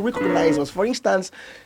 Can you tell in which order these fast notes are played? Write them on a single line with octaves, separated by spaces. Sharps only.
B4 D4 A#4 C#5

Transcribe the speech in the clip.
recognize us. For instance,